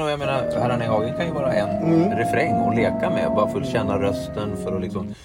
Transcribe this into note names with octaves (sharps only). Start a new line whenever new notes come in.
D#2 D#5
D#5
D5
D3 F3 A#3 D#4 D#5
D5
D#5
F#1
E2 C3 F3
E5
G#2 D#5
F5
E5
F3 A3 D4 F#4
F5
A1
A2 F#3 A#3 C#4
C#2 E5
C#3 F3 A#3 C#4
G1
F2 C3
D2 D#5
C#3 F#3
G#2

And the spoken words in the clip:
och jag menar, Herrarna i hagen kan ju vara en Mm. refräng att leka med. Bara för att känna rösten. För att liksom,